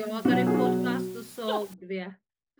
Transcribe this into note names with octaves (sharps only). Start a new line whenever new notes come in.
B2 F#3 F#4
G#4
F#4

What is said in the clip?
Jo, tady v podcastu jsou dvě.